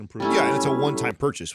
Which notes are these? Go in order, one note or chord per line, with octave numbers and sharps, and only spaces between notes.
F#3 G3 A3 C#4 E4
F#3 A3